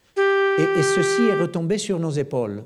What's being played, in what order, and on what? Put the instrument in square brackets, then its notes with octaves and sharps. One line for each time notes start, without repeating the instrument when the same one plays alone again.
[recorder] G4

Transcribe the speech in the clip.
Et, ceci est retombé sur nos épaules.